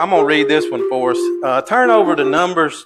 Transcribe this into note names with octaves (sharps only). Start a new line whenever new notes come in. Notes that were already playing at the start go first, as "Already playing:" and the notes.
G#4
G#4
F4
G4
F4
F4
D#4
G4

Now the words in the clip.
I'm gonna read this one for us. Uh, turn over to Numbers